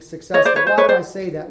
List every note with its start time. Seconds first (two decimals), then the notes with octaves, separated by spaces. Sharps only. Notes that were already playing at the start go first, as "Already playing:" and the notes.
0.34 C#5 D#5
0.45 C5 D5
0.56 B4 C#5
0.67 C5
0.78 B4 C#5
0.89 C5 D5